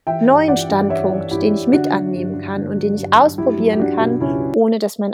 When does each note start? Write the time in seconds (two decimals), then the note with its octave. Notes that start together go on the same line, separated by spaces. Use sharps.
0.07 E3 E5 G5
0.28 G2
0.48 E3 D5 F#5
0.69 G2
0.90 E3 C#5 E5
1.10 E3
1.31 G2 E4 G4
1.51 G2
1.72 D3 D4 F#4
1.93 F#3
2.14 G2
2.34 G2
2.56 D3
2.77 F#3
2.97 G2
3.17 G2
3.38 F#3 E4 G4
3.58 F#3
3.73 G4
3.80 F#3 D4 F#4
4.00 B2
4.20 C#2 C#4 E4